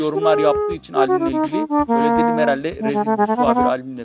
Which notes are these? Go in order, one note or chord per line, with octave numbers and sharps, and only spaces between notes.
G4
G#4
G4
F#4
E4
D#4
D#4
D4
A#3
A3
G#3
A3
G#3
A3
B3
A#3
B3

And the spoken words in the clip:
yorumlar yaptığı için albümle ilgili böyle dedim herhalde rezil rüsva bir albümle